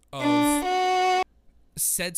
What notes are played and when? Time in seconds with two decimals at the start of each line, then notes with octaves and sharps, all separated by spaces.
0.21 D4
0.64 F#4